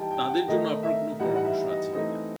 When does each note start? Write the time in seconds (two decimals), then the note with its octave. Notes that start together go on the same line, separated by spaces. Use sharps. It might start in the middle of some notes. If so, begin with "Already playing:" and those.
Already playing: E3 G3 D#4 G5 A5
0.11 G5
0.29 F#5
0.47 D#3 A3 D#4 D#5
0.83 E5
1.19 E3 G3 D#4 F#5
1.36 F#5
1.45 E5
1.69 D#5
1.93 E3 A3 C4 D#4 D#5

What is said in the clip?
তাদের জন্য আপনার কোনো পরামর্শ আছে কিনা?